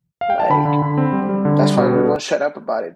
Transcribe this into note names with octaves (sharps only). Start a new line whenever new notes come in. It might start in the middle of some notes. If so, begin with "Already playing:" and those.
F5
G5
A5
D3 B5
D3
D3
C4
G3
G3
D3
G3
B2
B3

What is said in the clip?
Like that's why we won't shut up about it.